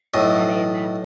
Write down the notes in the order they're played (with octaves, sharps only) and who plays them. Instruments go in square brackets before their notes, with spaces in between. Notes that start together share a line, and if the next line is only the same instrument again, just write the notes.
[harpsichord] B1 A2 D#5